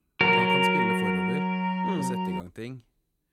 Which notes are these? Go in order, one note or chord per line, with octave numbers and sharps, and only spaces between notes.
F#3 A#4